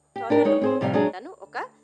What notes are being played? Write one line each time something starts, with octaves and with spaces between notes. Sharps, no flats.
G4
D4 G4 A#4
G#3 D#4 C#5
C4 G#4 C5
F2 C3 G3 F5
F#3 G#3 D4 G#4